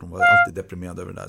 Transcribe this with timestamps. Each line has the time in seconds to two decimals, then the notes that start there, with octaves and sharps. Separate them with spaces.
0.21 F5